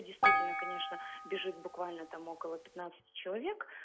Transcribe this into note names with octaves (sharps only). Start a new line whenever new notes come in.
G5 D#6 G#6 C#7